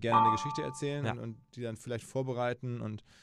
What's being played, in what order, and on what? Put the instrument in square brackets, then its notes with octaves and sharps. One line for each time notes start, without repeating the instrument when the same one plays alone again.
[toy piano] A5 D6